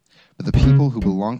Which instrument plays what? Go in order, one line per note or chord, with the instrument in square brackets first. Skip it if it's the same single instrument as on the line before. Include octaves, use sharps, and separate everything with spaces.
[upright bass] A#2
C#3
F#3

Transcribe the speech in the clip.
But the people who belong